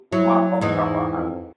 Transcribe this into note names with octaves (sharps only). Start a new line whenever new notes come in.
F#3 E4
E2 G#2 E3 D#4
F2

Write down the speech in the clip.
makom syafaat.